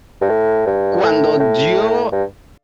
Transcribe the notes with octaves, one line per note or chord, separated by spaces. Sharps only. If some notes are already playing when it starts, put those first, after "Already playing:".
G2
A2
G2
A2
A2
G2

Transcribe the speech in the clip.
cuando dio